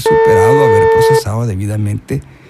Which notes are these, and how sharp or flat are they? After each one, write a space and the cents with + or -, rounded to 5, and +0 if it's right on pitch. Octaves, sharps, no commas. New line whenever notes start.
A4 +35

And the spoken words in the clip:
superado, haber procesado debidamente